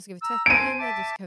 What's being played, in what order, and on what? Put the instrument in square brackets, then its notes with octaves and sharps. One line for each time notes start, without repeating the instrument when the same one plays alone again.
[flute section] A#5 E6
[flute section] C5 G#5 A5 [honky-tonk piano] D7 D#7
[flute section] E5 A5 D6